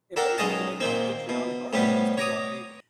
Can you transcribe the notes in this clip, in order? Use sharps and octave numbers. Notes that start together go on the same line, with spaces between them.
D4 A4 A#4 F#5 G5
B1 G#3 C#4 D#5 A5
A#2 D#3 C4
B2
A2 C3 G3 B3
C#5 A#5 D6 D#6